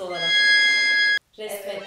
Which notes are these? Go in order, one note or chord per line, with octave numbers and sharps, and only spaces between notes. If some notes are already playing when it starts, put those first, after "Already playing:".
G#6 C7